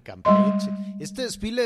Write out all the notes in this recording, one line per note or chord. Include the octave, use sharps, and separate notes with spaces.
G3 G#3 D#5 C6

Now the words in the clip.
Campeche. Este desfile